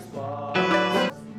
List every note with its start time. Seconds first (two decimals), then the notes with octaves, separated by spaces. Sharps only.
0.56 F3 F#3 E4 F#4 B4
0.71 E4 D5 D6
0.94 G3 B3 C5